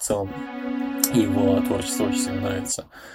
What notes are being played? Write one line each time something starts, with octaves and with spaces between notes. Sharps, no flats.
B3 C#4